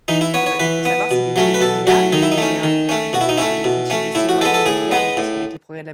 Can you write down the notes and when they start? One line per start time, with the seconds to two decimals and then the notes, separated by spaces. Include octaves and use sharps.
0.08 E3 D#4
0.21 E4
0.34 B3 C#5
0.46 C#5
0.59 E3 B4
0.85 B3
1.11 B2
1.36 F#3 A3 C#4
1.54 B4
1.61 B2 A4
1.87 F#3 A3 C#4 F#4
2.13 D#3 D#4
2.22 E4
2.32 D#4
2.38 A3 C#4
2.63 D#3
2.89 A3 C#4
3.13 B2 F#4
3.21 E4
3.29 D#4
3.38 A3 C#4 E4
3.64 B2
3.90 A3 C#4
4.15 A2 E4
4.29 F#4
4.41 G#3 A4
4.46 B3
4.54 A4
4.66 A2 G#4
4.91 G#3 B3
5.17 A2